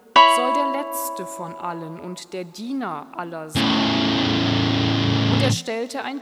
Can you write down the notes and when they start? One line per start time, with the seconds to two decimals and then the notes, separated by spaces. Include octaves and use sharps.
0.16 E4 C#5 B5
3.56 A2 C#3